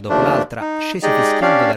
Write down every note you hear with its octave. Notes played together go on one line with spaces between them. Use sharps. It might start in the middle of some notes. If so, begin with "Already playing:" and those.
D#2 F3 A3 D4
D#4
G#3 D#4 G4 G#4 D5 D#5
C#4 D4 G4 D5 F5